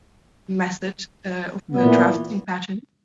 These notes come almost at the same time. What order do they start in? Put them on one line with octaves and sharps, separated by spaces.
B3 A#2 E3